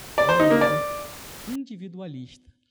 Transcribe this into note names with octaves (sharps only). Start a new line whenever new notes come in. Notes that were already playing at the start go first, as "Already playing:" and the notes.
D5
C5
D#4
A#3
D5